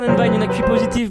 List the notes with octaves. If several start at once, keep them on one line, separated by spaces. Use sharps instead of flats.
E2 C3 F#3 C5
B4
B4
C5
B4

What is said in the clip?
Nenwein, une actu positive